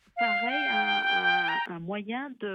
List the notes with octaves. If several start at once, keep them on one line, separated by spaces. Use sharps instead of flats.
F5
G5
A#5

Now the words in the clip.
pareil à un, un moyen